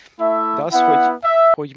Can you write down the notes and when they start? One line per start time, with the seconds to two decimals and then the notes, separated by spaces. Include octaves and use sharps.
0.19 A3 E4 E5
0.72 B3 E4 F#5
1.24 E5